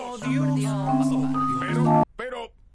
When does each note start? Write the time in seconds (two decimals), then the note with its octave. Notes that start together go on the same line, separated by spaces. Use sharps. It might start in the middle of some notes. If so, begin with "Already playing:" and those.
0.22 D3 C4
0.86 C4 C#4 E5 G5
1.34 D#6
1.68 D#3 A#3 F4
1.85 D4 D#5 F5 G#5 A5